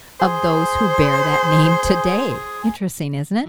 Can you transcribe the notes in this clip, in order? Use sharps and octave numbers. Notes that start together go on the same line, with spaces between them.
G#4 C5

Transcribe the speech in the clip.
of those who bear that name today. Interesting, isn't it?